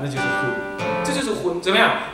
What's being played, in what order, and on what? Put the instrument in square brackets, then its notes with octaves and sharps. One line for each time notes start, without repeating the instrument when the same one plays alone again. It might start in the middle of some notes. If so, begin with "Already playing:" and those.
[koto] G3 D4 G4
C#3 F3 A3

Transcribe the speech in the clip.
那就是婚，这就是婚，怎么样？